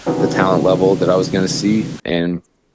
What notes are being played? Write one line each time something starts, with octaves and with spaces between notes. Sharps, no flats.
C3 D#3 E3 F#3 B3 C#4